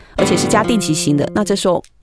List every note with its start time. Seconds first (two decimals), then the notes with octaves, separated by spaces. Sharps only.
0.18 F#2 A2 D3 G3 B3
0.64 F3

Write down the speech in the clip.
而且是加定期型的。那这时候